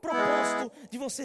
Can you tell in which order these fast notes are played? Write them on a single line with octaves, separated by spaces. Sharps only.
E4 B3 G#3 G#4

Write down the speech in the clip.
propósito de você